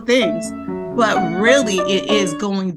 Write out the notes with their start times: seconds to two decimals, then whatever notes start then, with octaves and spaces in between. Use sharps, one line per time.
0.21 A3 E5
0.45 F#2
0.68 F#3
0.91 C#3
1.15 A3 F#5
1.38 F#2
1.47 E5
1.62 F#3
1.78 D5
1.86 C#3
2.09 D4 C#5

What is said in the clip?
things but really it is going